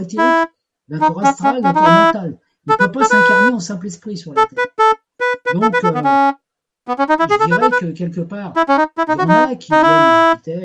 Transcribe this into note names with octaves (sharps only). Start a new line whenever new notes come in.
E4
D#4
C#4
C#4
C#4
D#4
E4
A4
B4
A4
B4
A4
B4
A4
B4
B4
A4
B4
A4
B3
C#4
B3
C#4
D#4
E4
G#4
A4
B4
A4
B4
E4
C#4
D#4
E4
D#4
F#4
D#4
D#4
E4